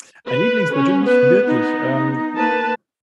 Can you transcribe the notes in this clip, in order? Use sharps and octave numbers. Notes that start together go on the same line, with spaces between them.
B4
C#4
B3 B4
D#4
A#3 B4 A5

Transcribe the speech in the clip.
Ein Lieblingswidget? Nicht wirklich. Ähm,